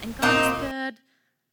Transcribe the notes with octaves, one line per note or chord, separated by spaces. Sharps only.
A#2 C4 D#4